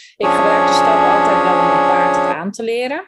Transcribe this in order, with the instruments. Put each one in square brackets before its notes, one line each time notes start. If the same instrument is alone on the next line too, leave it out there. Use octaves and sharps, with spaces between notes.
[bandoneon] F3 C#4 D4 G#4 C#5